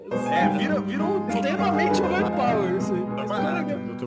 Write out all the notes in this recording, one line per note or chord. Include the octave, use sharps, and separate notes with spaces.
B2 G#3 C5
G#5
F5
G#2 D#3 G3 G5
G#2 G3
G#2 F3 G#3
G#2 G3 F5
G2 D#3 G3 F5
G#4
F2 D3 G3 B4
C5
G#2 F3 G#3 D#5
F5
D5
C3 F3 G#3 D#5
B2 G#3
B2 G#3
B2 G3 G5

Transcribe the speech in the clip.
É, vira, vira o. extremamente overpower isso aí. Dr.